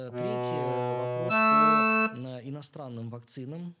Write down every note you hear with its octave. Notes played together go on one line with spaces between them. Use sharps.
B2
A3 E6